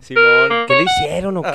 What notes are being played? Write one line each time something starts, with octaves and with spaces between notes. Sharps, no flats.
A#4
A#3
C#5
F#5